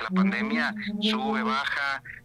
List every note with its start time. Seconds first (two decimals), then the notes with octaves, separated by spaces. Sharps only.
0.09 F#3
0.18 G3
0.29 G#3
0.40 A3
0.50 A#3
0.68 G#3
0.86 G#3
0.96 G#3
1.04 A3
1.22 A3